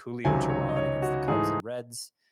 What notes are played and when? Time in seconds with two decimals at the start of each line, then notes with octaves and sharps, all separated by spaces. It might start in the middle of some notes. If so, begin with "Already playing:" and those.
0.25 C#2 C3 D#3 F#3 C#4 G#5
0.49 C#5
0.69 D#5
0.76 C#5
1.02 F#4
1.28 G#2 E3 A3 D#4 G#4